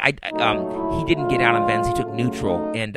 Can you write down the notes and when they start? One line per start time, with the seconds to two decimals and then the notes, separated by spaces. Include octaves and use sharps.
0.30 A#2 F#3 A3 D#4
0.73 E4
1.16 D3 F3 G#3 F4
2.01 C#3 F#3 A3
2.43 D#4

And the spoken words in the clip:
I I- um he didn't get out on Venz. He took neutral, and